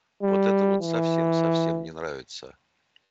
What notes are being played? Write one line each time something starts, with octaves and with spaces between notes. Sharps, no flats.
G3
E3